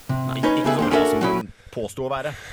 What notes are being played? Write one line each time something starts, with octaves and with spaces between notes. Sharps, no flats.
C3
C#4 D#4 B4 C#5
C#3 G3 B3 G#4 A4 E5
D#2 D3 C5
C#4 D4 F#4 A4 A#4 E5
F#3 C#4 E4